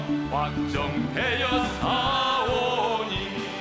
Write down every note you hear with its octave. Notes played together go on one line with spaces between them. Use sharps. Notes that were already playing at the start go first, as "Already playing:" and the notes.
Already playing: D3
D4
D2
F2 D4
D3
A#3
C4
F2
C2 D4
C3 C4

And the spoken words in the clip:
확정되어 사오니